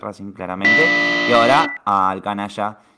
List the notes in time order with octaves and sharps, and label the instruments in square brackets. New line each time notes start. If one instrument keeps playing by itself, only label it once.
[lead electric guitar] D4 F4 [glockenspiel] B6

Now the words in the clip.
Racing claramente. Y ahora al Canalla,